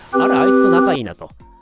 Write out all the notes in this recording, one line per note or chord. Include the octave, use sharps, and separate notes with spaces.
C4 G4 B4